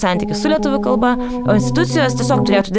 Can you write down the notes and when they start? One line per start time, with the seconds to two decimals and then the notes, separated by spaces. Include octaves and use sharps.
0.15 G#3
0.59 G#3
1.02 B3
1.45 C3
1.90 B3
2.33 G#3